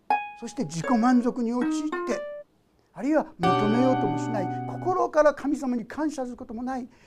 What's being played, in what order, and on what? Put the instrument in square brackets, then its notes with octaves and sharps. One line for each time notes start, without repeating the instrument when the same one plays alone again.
[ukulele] G#5
C#5
D#4
F4
D5
[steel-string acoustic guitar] B2 C#4 [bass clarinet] D4 [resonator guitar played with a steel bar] G4 [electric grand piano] F#5